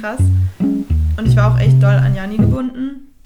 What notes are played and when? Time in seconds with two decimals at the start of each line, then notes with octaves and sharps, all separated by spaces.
0.19 F#2
0.60 F#3 G#3 C#4
0.90 D#2
1.25 B1 B2
1.66 C3
2.39 D#2 A2 D3 G#3